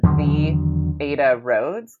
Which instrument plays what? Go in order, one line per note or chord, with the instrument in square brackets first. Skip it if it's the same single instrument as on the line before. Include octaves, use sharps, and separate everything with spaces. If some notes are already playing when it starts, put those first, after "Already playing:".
[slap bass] E2 D3 D#3 F#3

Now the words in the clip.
the Ada Rhodes.